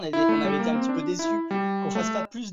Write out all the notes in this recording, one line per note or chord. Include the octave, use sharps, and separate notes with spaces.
E4
A3
G3
A#3
C4
D4
E4
G3
A3